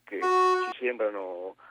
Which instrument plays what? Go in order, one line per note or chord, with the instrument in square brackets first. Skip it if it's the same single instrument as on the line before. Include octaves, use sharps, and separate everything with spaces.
[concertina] F#4